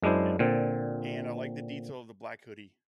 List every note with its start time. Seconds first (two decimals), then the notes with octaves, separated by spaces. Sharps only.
0.02 F#2 G#3 D4 E4 C5
0.39 A#2 D3 C4